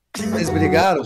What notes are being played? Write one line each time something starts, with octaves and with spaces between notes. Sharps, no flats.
A3
F#2 F#4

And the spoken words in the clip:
Vocês brigaram?